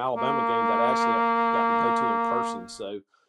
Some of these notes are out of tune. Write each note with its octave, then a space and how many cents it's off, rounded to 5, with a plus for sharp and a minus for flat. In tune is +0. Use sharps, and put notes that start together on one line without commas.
A#3 -10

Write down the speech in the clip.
Alabama game that I actually got to go to in person. So